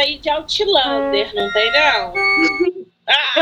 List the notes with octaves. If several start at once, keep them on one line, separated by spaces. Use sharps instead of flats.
C#4
F5 A#6
G4 C#7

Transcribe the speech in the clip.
aí de Outlander, não tem não? ah!